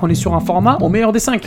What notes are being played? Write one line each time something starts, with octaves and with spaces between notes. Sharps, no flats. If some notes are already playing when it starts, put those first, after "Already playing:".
G2 B2 E3 G3
E2 G#3 A3
F3 G#3 B3
A2 D3
B1 B2 F3 G3